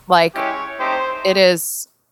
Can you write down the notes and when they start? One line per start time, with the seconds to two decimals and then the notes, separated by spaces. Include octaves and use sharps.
0.35 G#3 C#4 E4 G4 C#5
0.79 A3 C4 D#4 G4 C5